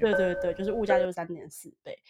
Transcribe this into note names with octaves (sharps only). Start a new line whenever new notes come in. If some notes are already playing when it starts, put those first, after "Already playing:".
C#5
C5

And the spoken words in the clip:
对对对，就是物价就是三点四倍。